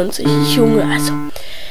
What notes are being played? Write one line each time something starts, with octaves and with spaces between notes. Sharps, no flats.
D3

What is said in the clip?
Junge, also.